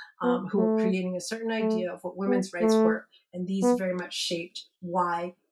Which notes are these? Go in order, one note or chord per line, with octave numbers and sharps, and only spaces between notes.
B3
A3
A3
B3
A3
B3